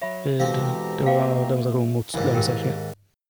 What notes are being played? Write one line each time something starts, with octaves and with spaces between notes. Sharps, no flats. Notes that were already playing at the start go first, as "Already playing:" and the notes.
F#3 C#5 E5 B5
B2 E3 G#3 C4 G4 A4 F5 A#5
A#3 G#4 E5 F5 G5
D#2 G#2 E4 B4 C5 G#5
G4 A#4 G5